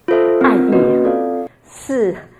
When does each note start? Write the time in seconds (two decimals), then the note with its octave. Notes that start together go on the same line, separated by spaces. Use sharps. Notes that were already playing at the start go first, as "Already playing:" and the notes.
0.08 F4 A4 C5 E5
0.41 C4 F4 A#4
0.72 A#3 C#4 F#4 B4 D#5
1.04 C4 F4 A4 D5 F5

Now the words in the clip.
爱意，是